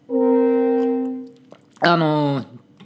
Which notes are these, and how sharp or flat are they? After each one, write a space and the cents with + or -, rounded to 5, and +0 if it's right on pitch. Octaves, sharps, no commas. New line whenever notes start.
C4 -10 A#4 +0